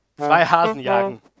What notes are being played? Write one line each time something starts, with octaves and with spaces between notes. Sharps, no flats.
D3
A3
G3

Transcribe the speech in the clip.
zwei Hasen jagen